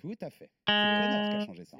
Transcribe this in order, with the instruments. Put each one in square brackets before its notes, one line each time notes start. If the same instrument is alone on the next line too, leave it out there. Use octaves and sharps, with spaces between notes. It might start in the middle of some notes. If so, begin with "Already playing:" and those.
[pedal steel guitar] G#3